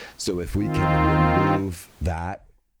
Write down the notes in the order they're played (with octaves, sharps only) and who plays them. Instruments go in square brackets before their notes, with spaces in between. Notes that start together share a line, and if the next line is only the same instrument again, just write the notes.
[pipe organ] D#3 C4 F4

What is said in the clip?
So if we can remove that